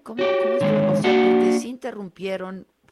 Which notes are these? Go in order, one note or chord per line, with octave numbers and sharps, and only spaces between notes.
F#4 G4 C#5
D3 D#3 G#3
A#3 D4 F#4 F#5